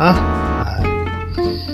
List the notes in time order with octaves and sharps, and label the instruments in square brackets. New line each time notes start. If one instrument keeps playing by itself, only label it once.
[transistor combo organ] E3 A3 A#3 C#4 D#4 F#4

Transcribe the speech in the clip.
はい。